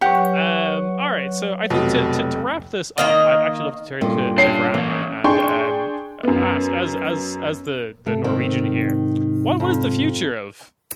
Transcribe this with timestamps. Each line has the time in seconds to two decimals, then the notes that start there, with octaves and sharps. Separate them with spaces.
0.01 F#3 G4 B4 C#5 F#5 C#6
1.70 F1 B2
2.98 D#3 A#3 D#5
4.01 G2 A#2 C#4 A4 A#4
4.38 D4 C#5 G5 C7
4.74 E3 A#3 C#4
5.24 D4 G#4 G5 C6 C#6
6.23 F#2 B3
8.06 G#2 C3 A3
8.24 D#3 C4
9.60 F2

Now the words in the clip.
um, all right, so I think to, to to wrap this up, I'd actually love to turn to, to Graham now and um, ask as as as the the Norwegian here, what what is the future of